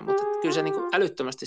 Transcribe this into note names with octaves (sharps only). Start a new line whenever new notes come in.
G4
G#4
F4
G4
F4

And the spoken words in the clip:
mutta kyllä se niin kuin älyttömästi